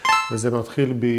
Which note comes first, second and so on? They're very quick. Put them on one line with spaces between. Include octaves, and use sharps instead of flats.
C6 A5 E6